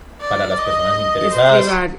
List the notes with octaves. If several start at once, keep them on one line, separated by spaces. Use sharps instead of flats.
D5
D#5
C5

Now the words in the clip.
para las personas interesadas.